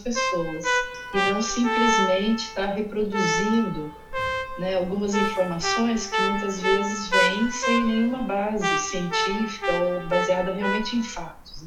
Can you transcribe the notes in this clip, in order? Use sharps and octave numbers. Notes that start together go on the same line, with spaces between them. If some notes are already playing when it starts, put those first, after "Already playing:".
C5
B4
G4
A4
A4
C5
A4
G4
A4
A4
B4
C5
G4
A4
G4
A4
B4